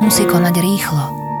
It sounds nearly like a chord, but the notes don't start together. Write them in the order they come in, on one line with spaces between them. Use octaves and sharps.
A#3 F#4 F#3 F3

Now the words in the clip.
musí konať rýchlo.